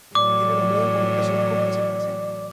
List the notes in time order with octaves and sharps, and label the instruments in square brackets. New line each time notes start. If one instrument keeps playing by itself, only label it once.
[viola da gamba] A2 E3 F#3 [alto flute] D5 [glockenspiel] D6